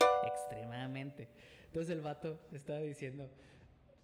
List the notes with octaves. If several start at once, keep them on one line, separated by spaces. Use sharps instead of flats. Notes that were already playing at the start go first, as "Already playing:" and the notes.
B4 D5 F5 F#5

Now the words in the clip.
Extremadamente. Entonces el vato estaba diciendo.